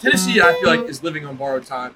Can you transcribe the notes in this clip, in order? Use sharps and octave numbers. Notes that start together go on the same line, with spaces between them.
F#3
B4
A#3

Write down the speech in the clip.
Tennessee, I feel like, is living on borrowed time.